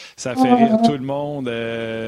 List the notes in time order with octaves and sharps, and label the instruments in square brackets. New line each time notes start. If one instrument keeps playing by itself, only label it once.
[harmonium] C4
B3
A#3
A3
A#3